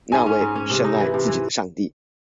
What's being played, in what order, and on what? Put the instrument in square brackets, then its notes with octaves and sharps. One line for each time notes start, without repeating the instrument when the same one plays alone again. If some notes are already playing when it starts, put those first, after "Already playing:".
[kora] G#2 [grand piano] G#5
[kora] C#4
G#2
C#4
C3
D#4
E3
C3
E3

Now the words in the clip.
那位深爱自己的上帝，